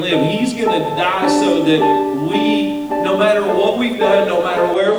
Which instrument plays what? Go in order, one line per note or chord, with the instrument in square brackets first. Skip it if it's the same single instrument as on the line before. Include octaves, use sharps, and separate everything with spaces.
[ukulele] A4 D#5 A5
A4 D#5 A5
D4 G4 D5 A5
D4 G4 D5 A5
D4 G4 D5 A5
D4 G4 D5 A5
A4 C5 D#5
A4 C5 D#5
A4 C5 D#5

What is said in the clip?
live. He's going to die so that we, no matter what we've done, no matter where